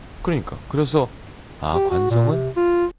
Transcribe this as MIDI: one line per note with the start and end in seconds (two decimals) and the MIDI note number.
1.75 1.87 67
1.90 2.08 66
2.11 2.30 46
2.31 2.49 48
2.57 2.85 65